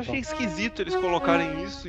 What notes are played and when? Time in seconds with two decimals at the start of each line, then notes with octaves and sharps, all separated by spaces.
0.25 D#4
0.87 F#4
1.18 C#4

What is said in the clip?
achei esquisito eles colocarem isso.